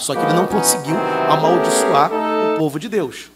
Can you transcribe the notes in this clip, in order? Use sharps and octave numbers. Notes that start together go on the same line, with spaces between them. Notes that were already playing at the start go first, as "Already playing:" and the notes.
F3 G#3 A#3 B3 F#4 G4
B2 E3 B3 C#4 D#4
C3 D#3 E3 F#3 B3 C4
A3 B3 C#4 G4 G#4 A#4
A3 D#4 A4